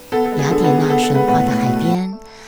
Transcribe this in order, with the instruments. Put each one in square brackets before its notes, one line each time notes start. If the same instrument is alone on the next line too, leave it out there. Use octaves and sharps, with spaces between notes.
[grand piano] B3 A4
A4
G#3
G#4
D3 A4
B3 B4
D3
G#4
B3 A4
A4
G#3
B3 B4
A2 B3 B4
A2
B2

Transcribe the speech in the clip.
雅典娜神话的海边，